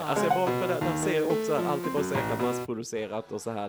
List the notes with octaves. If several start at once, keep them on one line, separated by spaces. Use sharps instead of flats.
G#3
F#5
B2
D#2
D#3
A3
F3
C4
F#2
A1
B2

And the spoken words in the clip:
Alltså jag bara, Nej. för där, där ser jag också här, alltid bara så jäkla massproducerat och så här,